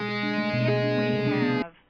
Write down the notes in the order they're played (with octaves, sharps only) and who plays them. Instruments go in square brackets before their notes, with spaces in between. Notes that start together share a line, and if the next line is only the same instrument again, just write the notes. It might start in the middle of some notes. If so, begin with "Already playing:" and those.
Already playing: [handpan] B2 [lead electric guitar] G#3
[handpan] G#4
D4
A3
B2
G#4
D4
A3
C3
D4
B3